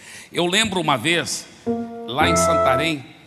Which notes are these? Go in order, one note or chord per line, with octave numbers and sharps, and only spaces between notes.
A#3
F2 E5 C7